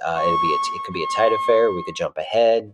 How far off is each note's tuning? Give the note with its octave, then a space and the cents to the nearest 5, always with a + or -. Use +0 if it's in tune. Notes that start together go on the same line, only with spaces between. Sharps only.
C#6 -15
C#6 -45